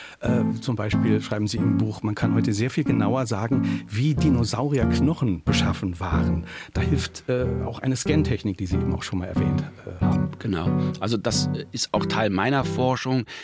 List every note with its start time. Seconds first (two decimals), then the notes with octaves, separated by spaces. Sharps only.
0.26 G#2 E3 A3 C4
0.92 G#2 E3 A3 C4
1.57 G#2 F3 A#3 C#4
2.22 G#2 F3 A#3 C#4
2.86 G#2 F3 A#3 C#4
3.52 G#2 F3 A#3 C#4
4.17 E2 C#3 F3 A#3
4.81 E2 C#3 F3 A#3
5.47 E2 C#3 F3 A#3
6.12 E2 C#3 F3 A#3
6.76 E2 B2 G3
7.41 E2 B2 G3
8.06 E2 B2 G3
8.71 E2 B2 G3
9.36 G2 D3 F#3 B3
10.01 G2 D3 F#3 B3
10.66 G2 D3 F#3 B3
11.30 G2 D3 F#3 B3
11.96 G2 E3 G3
12.61 G2 E3 G3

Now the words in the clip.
Äh, zum Beispiel schreiben Sie im Buch, man kann heute sehr viel genauer sagen, wie Dinosaurierknochen beschaffen waren. Da hilft äh, auch eine Scantechnik, die Sie eben auch schon mal erwähnt äh, haben. Genau. Also das ist auch Teil meiner Forschung.